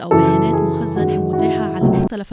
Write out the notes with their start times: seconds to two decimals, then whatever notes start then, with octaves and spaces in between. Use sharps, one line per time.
0.11 F#2 C#3 E3 A4
0.53 G#4
0.96 F#2 D#3 G#3 F#4
1.33 F#4
1.39 E4
1.81 C#2 C3 F#3 A3